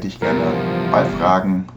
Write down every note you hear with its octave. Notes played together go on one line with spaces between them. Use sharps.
E2 G2 C3 F3 A#4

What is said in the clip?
dich gerne bei Fragen